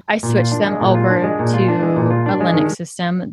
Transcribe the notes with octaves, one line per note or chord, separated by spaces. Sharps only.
A#2
F4
D4
G#3
A#2
F4
D4
G#3
A#2
F4
D4
G#3
A#2
F4
D4
G#3
D#3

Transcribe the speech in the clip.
I switched them over to a Linux system.